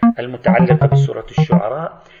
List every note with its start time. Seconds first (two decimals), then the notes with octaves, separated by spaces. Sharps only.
0.03 A#3
0.48 F#3
0.59 F3
0.70 D#3
0.81 C#3
0.92 C#3
1.38 D#3
1.52 F3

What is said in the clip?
المتعلقة بسورة الشعراء